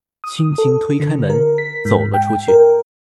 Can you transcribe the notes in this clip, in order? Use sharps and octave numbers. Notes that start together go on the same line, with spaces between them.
D#6
A4
D3
A#4
B6
G#2
G5
A#4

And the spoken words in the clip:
轻轻推开门，走了出去。